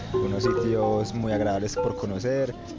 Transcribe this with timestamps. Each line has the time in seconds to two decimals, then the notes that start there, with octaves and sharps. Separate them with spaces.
0.14 E4 F#4
0.44 F#4 C5 D#6
0.56 F4 A#4
0.83 G5 A#5
1.32 D4
1.76 B4 A5